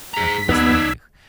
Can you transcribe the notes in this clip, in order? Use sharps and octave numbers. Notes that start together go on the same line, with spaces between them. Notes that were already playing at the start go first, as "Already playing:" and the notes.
G#4 A#5 B6
D#2 B3 D#4 D5 E6 G#6 B6